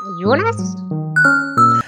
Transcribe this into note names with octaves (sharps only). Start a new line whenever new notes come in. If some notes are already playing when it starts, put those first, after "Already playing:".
Already playing: D#6
G#2
F#3
D#3
F#6
C#4 F6
A#2 E6